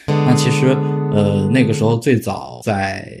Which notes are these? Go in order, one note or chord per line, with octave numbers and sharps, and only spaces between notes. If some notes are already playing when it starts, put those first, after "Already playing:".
D3 G#3 B3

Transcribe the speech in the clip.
那其实呃那个时候最早在